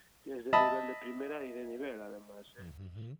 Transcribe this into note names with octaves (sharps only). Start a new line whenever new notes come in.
D#5 E5 A5 B5 D#6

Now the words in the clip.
es de nivel de primera y de nivel además. ¿eh?